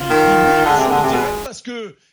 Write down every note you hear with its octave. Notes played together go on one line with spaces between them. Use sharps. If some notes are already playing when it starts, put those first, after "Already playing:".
Already playing: F4
D#3
D3 G#3
C3
D3
C3
B2